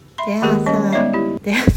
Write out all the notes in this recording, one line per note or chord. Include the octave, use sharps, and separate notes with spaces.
E5 B5 C6
D#3 G#3 A#3 G4 G#4 A#4
G3 C#4 D#5
G#3 B3 D#4 C#5 D5 E5
E4 G4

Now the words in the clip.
ではそうで